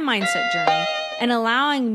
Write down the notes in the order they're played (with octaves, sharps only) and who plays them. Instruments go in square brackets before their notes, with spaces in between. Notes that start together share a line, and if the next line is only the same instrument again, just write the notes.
[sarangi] F5 [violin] B6
[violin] D#5 [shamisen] G5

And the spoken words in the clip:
mindset journey and allowing